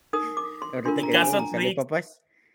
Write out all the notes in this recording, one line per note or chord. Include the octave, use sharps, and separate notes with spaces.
D#4 A#4 D#6
D6
C6
D4 F4 A#4 C6
A#5
G5
G#5
A#5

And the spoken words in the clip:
Ahorita que caso papás,